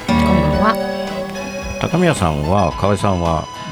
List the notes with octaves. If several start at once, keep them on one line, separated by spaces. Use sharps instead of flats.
G3 A#3 C#5